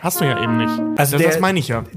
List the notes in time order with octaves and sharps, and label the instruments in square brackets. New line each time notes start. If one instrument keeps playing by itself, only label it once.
[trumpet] F4 [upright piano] G#4
[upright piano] A#2 [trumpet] D#4
[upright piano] D#4